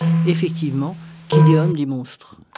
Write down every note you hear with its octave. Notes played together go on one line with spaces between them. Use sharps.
E3
D#3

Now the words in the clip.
effectivement, qui dit homme dit monstre.